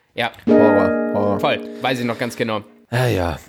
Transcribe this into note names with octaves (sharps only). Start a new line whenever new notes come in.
A#3 D4 G#4 A#4 D#5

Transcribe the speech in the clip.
ja, Horror, Horror. voll. Weiß ich noch ganz genau. Ja, ja.